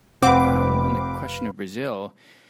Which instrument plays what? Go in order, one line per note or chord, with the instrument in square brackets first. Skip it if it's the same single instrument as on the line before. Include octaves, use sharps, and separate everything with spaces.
[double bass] F1 [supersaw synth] C4 D6 [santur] B4 F5 [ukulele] F#5